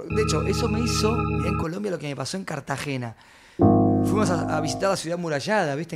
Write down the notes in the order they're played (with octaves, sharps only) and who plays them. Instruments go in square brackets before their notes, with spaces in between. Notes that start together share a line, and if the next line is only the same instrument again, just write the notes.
[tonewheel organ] D#2 A2 D#3 G#4 D#6 E6
[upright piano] G#1 F3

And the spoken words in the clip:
De hecho, eso me hizo, mirá en Colombia lo que me pasó en Cartagena. Fuimos a, visitar la ciudad murallada, ¿viste?